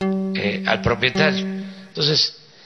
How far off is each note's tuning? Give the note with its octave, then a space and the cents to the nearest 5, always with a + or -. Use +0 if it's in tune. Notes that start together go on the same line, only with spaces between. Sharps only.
G3 -40
G3 -40